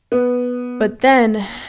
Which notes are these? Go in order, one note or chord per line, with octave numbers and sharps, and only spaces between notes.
B3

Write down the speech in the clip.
But then